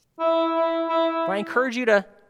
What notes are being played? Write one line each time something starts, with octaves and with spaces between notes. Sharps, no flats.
E4
E4
E4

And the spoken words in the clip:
But I encourage you to,